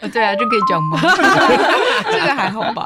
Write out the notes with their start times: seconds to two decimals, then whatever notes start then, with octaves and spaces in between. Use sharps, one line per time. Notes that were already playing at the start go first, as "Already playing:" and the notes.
0.17 A5
0.28 D5
0.39 D#6
0.51 E6
0.62 C6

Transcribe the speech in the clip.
对啊，就可以讲吗？这个还好吧？